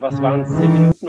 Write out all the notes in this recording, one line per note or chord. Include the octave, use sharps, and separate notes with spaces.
C#3
D#3 E3